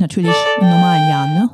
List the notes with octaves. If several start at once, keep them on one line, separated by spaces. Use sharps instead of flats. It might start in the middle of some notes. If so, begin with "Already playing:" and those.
A4 D5
G5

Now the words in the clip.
Natürlich in normalen Jahren, ne?